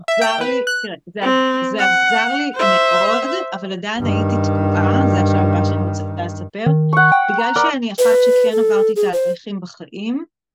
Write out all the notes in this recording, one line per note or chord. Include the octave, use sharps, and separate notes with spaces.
E5
G5
B4
F#6
C4
F#5
C5 E5
G2 D#3
D#3
F#5 C#6
G5
A#5
A#4 D5 B5
B4
A4
G#4
C5